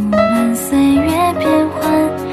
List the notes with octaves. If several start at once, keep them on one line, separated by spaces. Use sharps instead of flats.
D#5
E5
E5
D#5
C#5
D#5
D#5
E5
D#5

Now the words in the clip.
论岁月变幻，